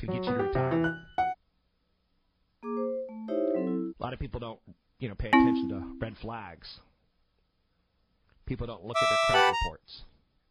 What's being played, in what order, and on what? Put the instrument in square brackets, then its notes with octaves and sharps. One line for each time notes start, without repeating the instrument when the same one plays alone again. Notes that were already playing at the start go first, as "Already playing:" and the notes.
[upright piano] F#3
B3
G4
C3
E3
F#6
F#5
[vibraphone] A#3 G#4 D6
C5
A3
D#4 E4 G4 C5 C#5 E5
F#3 C4 A4
E4
[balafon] C4 E4
[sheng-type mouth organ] E5 D6 E6
G4 B4 F#5 A5 B5
A#5